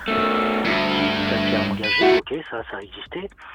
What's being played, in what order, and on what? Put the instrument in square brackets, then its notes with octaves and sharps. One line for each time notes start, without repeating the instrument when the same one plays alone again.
[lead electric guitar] D#3 A3
[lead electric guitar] D2 [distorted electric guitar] G2
[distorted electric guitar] B4
[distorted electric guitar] G#3 A3 [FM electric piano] E4 F#4